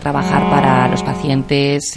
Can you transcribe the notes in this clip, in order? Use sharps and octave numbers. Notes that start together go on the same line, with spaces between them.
F#3 G#3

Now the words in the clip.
trabajar para los pacientes